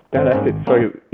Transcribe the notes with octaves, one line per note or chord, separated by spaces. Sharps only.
G#1 C4
G#2 G3 A#3 C#4
G#1
G3 A#3 C#4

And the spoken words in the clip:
That asset's so